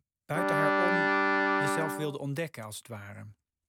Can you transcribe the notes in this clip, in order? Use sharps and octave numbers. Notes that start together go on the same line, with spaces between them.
G3 D4